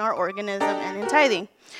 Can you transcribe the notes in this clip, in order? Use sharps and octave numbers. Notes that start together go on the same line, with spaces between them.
D6
D4 G4 A4 D5 D#5 A#5
F#4 G4 A#4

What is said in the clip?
our organism, and in tithing.